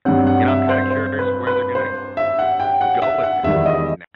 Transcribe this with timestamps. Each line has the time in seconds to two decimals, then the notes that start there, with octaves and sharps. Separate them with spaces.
0.05 G2 F#3 C4 F#5
0.27 F#5
0.48 E5
0.69 C5
0.91 C5
1.19 B4
1.47 B4
1.75 C5
2.17 E5
2.39 F#5
2.60 G5
2.81 F#5
3.02 E5
3.23 F#5
3.44 E2 D#3 G3 E5
3.66 D#5